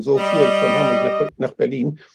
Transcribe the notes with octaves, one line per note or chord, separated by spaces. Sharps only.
G3 D#5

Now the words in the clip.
So fuhr ich von Hamburg nach, nach Berlin